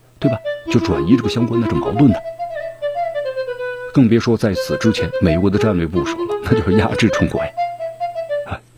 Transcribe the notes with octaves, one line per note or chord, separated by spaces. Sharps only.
E5
D5
E4
E4
G#4
F4
F4
G#4
E4
F4
E4
F4
G#4
F5
E5
E5
F5
E5
D5
E5
D5
F5
E5
D5
C5
C5
B4
B4
C5
C5
B4
B4
C5
E5
G#4
A4
F4
E4
F4
G#4
A4
A4
B4
C5
D5
E5
F5
E5
F5
E5
D5